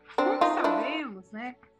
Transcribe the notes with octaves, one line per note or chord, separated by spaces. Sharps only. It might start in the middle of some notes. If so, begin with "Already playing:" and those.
C4 D4
D#4 F4
D4 E4